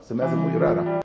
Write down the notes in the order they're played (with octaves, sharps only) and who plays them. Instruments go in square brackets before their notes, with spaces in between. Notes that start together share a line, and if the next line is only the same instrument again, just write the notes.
[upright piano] E3
F3
G3